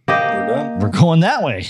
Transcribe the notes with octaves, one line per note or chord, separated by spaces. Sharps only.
A#3 G4 D#5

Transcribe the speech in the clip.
We're done. we're going that way.